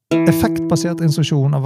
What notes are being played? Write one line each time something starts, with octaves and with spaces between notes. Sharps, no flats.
E3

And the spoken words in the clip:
Effektbasert instruksjon av